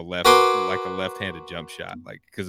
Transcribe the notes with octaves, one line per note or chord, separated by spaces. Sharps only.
F#4 A#4 B4 G#5 C6 D6